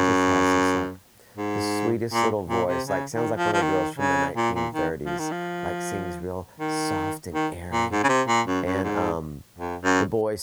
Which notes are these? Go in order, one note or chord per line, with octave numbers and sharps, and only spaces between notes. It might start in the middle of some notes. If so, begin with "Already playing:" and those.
Already playing: F#2
G#2
A#2
A#2
C3
C#3
D#3
F3
F3
D#3
C#3
A#2
A#2
D#3
F3
D#3
F3
D#3
D#3
A#2
G#2
C#3
C3
A#2
F#2
F#2
G#2
F2
F#2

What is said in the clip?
just has this like the sweetest little voice. Like sounds like one of the girls from the 1930s. Like sings real soft and airy, and um, the boys